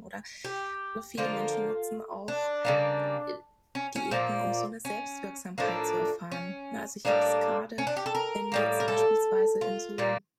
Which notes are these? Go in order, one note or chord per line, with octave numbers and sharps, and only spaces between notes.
G4
D3 F3 A#3 F4
D4
C#3 G3 A#3
C#4
C#4
A#2 F3 A#3
C#4
A2 F3 A#3 D4
C#4
A2 G3 A#3 D4
C#4
D4
G4
A4
A#4
A2 G3 A#3
A#4
A4
F4
A#2 G3 A#3